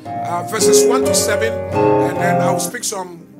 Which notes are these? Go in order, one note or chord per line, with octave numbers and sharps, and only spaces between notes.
A#2
F#3 C4 G#4
F#2 F#3 D5
C3 D#3 C#4 G#4 A5
C3 F3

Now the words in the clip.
uh, verses 1 to 7. And then I'll speak some